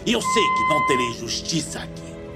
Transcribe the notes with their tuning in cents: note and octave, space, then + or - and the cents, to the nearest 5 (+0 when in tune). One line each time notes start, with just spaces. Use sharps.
C6 -25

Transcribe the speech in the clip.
E eu sei que não terei justiça aqui.